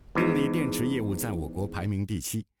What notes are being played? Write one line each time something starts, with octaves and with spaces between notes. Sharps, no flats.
E2 G#2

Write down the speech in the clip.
动力电池业务在我国排名第七。